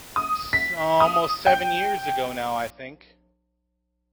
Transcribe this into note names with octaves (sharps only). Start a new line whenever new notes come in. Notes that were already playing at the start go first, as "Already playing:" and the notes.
D#6
B6
D#6
G5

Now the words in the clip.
almost seven years ago now, I think,